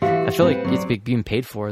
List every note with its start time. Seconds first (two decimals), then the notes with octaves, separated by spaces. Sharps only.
0.02 E3 F#4 G4 F5
0.41 B3 C4 B4
0.64 F#3 C4 D5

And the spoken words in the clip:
I feel like it's being paid for.